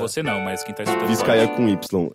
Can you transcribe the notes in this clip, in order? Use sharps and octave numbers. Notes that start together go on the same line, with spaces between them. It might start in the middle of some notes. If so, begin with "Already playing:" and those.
A4 D5 F#5
A3 C4 F4 F#4
B3
D4 D5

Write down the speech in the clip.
Você não, mas quem tá escutando Vizcaya pode. com Y.